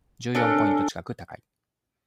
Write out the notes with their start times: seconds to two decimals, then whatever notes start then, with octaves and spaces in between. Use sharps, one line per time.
0.35 D4 A4 A#4 C#5 G#5